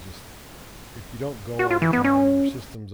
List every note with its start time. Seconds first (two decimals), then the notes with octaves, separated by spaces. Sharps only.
1.59 F#4
1.71 F4
1.82 E3
1.93 B3
2.04 C#4